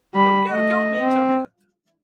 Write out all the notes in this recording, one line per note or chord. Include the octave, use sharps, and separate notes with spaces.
G3 B5
A3 D#5
C4